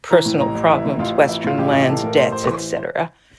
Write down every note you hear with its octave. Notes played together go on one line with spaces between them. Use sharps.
E3 A#5
A2
A1 A#5
A1
E3 E5
A2
A1 F4
A1
E3 E4
A2 F4
A1 G4
A1
E3 A4
A2 A#4
A1 C5
A1 C5
E3